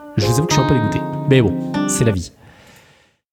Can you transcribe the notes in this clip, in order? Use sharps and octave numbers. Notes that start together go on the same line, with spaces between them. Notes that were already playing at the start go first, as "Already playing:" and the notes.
Already playing: D4
F4 G#4 C5
D3 D#4
F3 C4
D3
F3 C4
G3 D4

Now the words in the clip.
je vous avoue que je suis un peu dégoûté. Mais bon, c'est la vie.